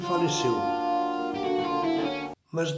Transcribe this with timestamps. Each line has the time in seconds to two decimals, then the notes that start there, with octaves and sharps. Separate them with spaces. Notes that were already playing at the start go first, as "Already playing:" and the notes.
Already playing: F#3 F4
0.14 D4
0.40 A#3
0.66 D4
0.91 F#3
1.19 A#3
1.34 G4
1.44 D3 F#4
1.58 F#4
1.64 F4
1.70 D3
1.83 E4
1.96 D3 C4
2.03 C#4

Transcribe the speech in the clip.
faleceu. Mas